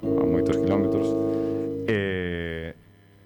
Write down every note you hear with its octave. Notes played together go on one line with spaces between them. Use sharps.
G#1 A2 C#4 A#4